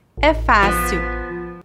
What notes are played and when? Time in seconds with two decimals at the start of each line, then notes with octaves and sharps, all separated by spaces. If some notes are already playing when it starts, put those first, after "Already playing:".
0.18 A1
0.63 F3 B3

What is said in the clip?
é fácil.